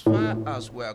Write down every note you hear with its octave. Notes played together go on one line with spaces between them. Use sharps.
A2